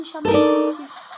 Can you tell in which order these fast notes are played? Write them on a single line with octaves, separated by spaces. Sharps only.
A4 A#4 D#4 D5